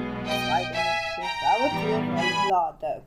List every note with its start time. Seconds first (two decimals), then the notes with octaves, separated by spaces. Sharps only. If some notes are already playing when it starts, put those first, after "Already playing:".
Already playing: B1 B2 G#3 B3
0.27 D#5 G5
0.75 E5 G#5
1.23 G5 A#5
1.71 G#2 E3 G3 B3
2.19 G#5 B5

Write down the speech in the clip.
Das zweite Mal vielleicht auch ein Zufall im Laden.